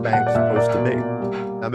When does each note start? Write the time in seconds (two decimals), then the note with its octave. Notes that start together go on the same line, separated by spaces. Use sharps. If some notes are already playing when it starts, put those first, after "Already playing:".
Already playing: A#2 G3
0.13 A#2 F#5
0.27 D5
0.35 A#2 E5
0.56 A#3 D5
0.77 B2
0.98 A#3
1.20 G3